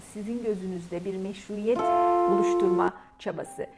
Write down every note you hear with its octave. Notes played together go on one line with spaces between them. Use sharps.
F4 A4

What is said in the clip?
Sizin gözünüzde bir meşruiyet oluşturma çabası.